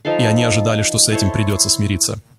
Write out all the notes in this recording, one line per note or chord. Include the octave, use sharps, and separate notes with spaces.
F3 D#4 A4 F5
E4 A4 C5 C#5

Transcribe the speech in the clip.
И они ожидали, что с этим придется смириться.